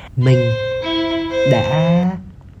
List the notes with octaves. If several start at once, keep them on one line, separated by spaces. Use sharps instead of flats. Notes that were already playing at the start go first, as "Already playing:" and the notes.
C5
E4
C5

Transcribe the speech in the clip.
mình đã